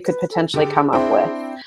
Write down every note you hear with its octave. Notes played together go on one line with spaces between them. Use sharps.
B4
A4
D3 G4 G#4
C4 D4 E4 C5 G5